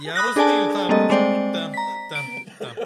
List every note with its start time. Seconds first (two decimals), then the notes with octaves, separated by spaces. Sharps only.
0.15 B5 D#6 F#6 A#6
0.36 D4 G#4 A4 D5 G#5 A5
0.89 G3 A3 A#3 C4 A4 D#5
1.10 G#3 C4 C5 D5 G5
1.74 A#5 B6
2.15 D7